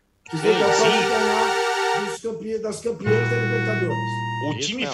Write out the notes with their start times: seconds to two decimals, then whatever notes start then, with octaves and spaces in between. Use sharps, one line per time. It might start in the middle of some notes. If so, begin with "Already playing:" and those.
0.25 G4 A#4 F#5 A5 A#5 F6
3.06 A#2 G3 E4 F#4
3.90 A#5